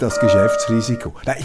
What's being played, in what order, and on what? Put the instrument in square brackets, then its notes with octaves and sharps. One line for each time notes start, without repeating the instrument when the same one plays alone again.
[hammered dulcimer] A#4 D5 D#5